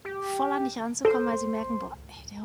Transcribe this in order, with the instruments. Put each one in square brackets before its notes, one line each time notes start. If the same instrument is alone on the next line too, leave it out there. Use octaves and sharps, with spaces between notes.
[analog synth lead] G4
[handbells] A4 [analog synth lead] C5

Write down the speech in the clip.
voll an dich ranzukommen, weil sie merken, boah, ey, der